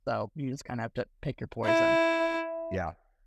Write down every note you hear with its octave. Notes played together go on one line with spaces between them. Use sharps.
E4